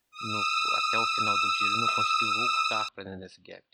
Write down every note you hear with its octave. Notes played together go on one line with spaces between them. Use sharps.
D#6 E6